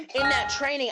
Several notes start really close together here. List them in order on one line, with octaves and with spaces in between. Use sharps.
F6 G#5 A#6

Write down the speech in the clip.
in that training.